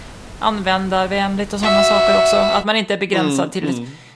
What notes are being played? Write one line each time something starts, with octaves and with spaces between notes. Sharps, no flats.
F#4 E5